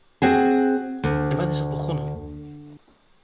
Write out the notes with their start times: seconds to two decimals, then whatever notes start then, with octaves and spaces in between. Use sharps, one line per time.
0.22 C4 F#4 G#4
1.04 D2